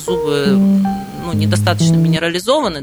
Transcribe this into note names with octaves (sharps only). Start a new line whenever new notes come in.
A#4
G3
G5
G#2
E3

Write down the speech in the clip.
зубы ну, недостаточно минерализованы,